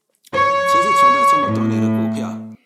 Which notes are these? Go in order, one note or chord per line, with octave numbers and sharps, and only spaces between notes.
C#5
A2